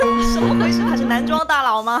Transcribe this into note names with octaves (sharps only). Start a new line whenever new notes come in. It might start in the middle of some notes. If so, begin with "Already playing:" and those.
A#3 C#6
A#2